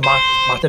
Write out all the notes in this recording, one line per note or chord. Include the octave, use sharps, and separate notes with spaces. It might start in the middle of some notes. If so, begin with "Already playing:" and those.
C5